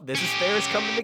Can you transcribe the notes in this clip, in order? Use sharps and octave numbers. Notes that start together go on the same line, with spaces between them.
C#4 G4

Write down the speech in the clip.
this is Ferris coming to